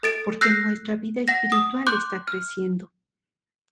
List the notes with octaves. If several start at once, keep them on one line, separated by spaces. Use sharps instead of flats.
A4 A6 D7
E6 F#6 G6 A#6 C7
F#5 A#6
D#6
C6 D6 F#6 G6
F6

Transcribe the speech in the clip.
porque nuestra vida espiritual está creciendo.